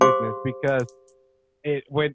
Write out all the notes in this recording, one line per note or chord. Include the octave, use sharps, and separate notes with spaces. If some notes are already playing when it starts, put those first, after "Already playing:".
G4 G#4 C5 F5 C6 D6